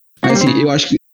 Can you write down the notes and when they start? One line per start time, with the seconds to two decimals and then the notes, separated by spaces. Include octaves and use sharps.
0.24 F#4
0.30 A#3
0.35 G3
0.41 C4
0.46 C#3